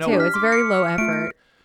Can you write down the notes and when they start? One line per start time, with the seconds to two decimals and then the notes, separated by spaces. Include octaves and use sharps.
0.08 D4 G4
0.20 F6 B6
0.34 C6 D6
0.52 C#7
0.98 A3 F4 D7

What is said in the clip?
too. It's very low effort